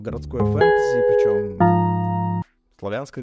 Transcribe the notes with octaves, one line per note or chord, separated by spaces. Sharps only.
D2
G#2
G#4 B4
G#2 F3 A#5